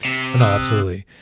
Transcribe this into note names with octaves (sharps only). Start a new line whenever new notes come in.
C3 C7
D#6 E6 F#6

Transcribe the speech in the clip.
Oh, no, absolutely.